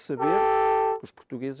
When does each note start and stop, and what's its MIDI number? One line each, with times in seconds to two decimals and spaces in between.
0.19 0.92 67
0.19 0.92 69